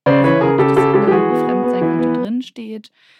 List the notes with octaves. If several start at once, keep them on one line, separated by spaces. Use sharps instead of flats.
C#3 C5 D5
E3 B4 C#5
C#3 G#4 A#4
C#3 G4 A4
C#3 G4 A4
G#3 G4 A4
G4
E3 F#4 G#4
B3
B3
B3
E3
B3